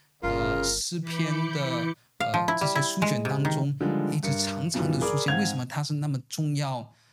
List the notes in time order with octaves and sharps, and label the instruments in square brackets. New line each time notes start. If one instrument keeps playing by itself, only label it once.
[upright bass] G1 G2 [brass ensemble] C#3 [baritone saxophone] F4 [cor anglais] A#4
[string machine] E3 B5 D6 G6 C#7
[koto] F5
F3
E4
G3
E4
G#3
C3
D#3
[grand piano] D3 D#3 F3 G3 G#3
G2 A#4 C#7
G2 B2 E3 F3 G3
G#4 A#4 D5 B5 D6
G#2 C4 F5 F#5 G#6 F7